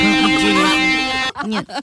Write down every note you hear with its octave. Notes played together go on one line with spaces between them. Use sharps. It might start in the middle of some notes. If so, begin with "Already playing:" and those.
Already playing: C4 D#4
C4